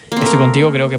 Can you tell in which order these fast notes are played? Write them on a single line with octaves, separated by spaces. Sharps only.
A#3 C4 A3 A#4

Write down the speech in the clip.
estoy contigo, creo que